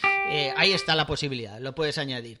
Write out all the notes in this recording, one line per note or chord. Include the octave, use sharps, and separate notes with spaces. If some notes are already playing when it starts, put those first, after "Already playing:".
G4